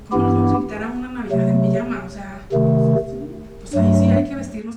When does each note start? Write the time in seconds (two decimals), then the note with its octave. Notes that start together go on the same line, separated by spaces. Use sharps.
0.11 G2 E3 B3 E4 G4
1.32 C3 F#3 A3
2.53 C3 D#3 A3
3.73 G2 F#3 A3